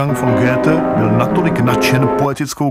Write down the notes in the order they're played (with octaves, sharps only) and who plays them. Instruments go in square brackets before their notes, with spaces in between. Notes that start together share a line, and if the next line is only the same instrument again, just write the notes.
[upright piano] B2
G3 C4 D#4
B2
G3 C4 D#4
A#1
G#2 F3
A#1
G#2 F3
B2
G#3 C4 F4 A4
B2
G#3 C4 F4 A4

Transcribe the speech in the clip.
von Goethe byl natolik nadšen poetickou